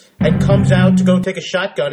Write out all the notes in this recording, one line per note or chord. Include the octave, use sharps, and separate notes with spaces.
F#1 F3 G3
C3 G3 C4
F#3